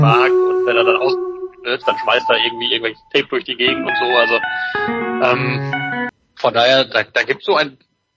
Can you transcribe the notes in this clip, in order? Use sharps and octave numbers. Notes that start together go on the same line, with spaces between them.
F#4
A5
E4
G#5
A5
F#5
G#4
A#3
F#4
C#3
F#5
B3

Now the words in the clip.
mag und wenn er dann aus dann schmeißt er irgendwie irgendwelche Tape durch die Gegend und so. Also ähm, von daher, da, da gibt so ein